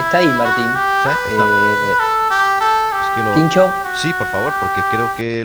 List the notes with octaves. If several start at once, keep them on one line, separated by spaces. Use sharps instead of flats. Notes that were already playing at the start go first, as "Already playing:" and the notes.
Already playing: E4
F#4
G4
B4
B4
A4
G4
A4
G4
F#4
G4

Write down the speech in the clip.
está ahí, Martín. ¿Sí? Eh, es que lo... Sí, por favor, porque creo que